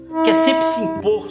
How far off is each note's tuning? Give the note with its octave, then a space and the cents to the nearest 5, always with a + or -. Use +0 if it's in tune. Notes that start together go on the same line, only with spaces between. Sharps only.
E4 -35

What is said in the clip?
quer sempre se impor